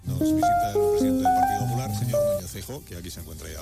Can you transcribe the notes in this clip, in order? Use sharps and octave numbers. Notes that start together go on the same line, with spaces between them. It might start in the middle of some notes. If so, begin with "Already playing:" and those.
C3
D#4
F5
G#4
C4
F#5
G5
B2
G#2
B2
D5